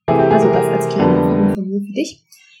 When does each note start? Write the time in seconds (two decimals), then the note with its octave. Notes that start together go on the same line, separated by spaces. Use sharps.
0.08 C3 E3 A3 C4 G#4
0.19 G4
0.31 G#4
0.42 A#4
0.53 A#4
0.99 F2 D3 G3 B3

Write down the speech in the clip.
Also das als kleine Empfehlung von mir für dich.